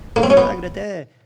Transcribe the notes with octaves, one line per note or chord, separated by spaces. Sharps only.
A#3
C4
C#4
B3